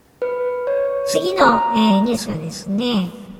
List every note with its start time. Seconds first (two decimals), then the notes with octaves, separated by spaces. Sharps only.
0.22 B4
0.67 C#5
1.45 A#5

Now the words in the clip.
次の、えー、ニュースはですね、